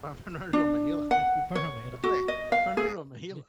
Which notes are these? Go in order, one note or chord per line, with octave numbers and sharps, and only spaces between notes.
D4
F#5
C#5
F#4
D#5
F5
G#4